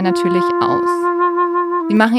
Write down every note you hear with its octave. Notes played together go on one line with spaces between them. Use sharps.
F4
E4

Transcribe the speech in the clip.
natürlich aus. Sie machen